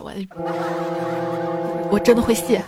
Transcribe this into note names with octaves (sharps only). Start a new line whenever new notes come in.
E3 F3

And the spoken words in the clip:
我，我真的会谢。